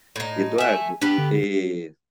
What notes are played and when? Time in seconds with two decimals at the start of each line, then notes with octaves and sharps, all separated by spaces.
0.16 A2 D#4
0.58 A3 E5 G#5
1.02 B3 D4 G4 B4
1.18 D3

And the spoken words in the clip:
Eduardo, é,